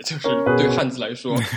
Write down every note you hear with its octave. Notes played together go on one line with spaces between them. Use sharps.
C#4 A#4 C#5
B2 G#4 B4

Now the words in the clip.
就是对汉字来说，